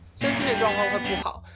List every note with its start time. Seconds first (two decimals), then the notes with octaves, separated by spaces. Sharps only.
0.21 F#2 A#2
0.40 G2 G3
0.65 B3
1.05 G3 D4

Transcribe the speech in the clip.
身心的状况会不好。